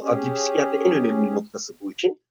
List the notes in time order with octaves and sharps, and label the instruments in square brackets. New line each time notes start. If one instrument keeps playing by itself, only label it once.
[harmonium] C#4 G4 G#4